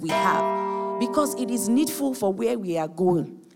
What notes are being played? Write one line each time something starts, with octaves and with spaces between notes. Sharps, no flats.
G3 A#3 E5